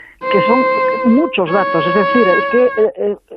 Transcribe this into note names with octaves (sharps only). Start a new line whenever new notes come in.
C5
C#5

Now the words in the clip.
que son muchos datos, es decir, es que eh, eh,